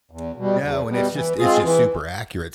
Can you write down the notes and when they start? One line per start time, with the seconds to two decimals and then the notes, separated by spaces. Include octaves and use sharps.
0.11 E2
0.36 B2 G3
0.62 E2
0.87 B2 G3
1.13 E3
1.38 G#3 C4 F4 G#4
1.64 E3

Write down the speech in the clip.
No, and it's just it's just super accurate.